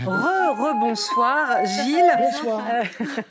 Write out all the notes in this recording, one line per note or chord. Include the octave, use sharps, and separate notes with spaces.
F6
G#5
G#4
C6
F#5
F5